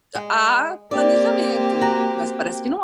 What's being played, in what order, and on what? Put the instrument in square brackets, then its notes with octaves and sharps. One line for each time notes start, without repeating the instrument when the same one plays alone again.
[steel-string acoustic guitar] G#3
[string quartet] A#3 C4 G4 [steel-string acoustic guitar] D5
[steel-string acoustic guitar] F#4 A#5